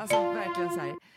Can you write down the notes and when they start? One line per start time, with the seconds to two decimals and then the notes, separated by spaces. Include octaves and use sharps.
0.10 F4 D5 A5